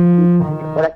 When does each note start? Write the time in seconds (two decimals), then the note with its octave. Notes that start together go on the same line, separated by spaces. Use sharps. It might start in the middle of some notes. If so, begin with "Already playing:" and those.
Already playing: F3
0.47 D#3